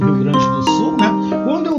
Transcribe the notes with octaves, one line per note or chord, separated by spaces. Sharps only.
G3
C4 C6
D#3 A#5
G3 A#5
D#4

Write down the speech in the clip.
Rio Grande do Sul, né? Quando eu